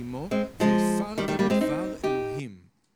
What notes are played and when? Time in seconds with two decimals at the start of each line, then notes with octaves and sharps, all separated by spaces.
0.31 G#3 C4
0.60 F3 G#3
1.18 D#3 G3
1.28 D#3 G3
1.39 G3 A#3
1.50 G#3 C4
1.61 C4 D#4
2.03 D#4 G4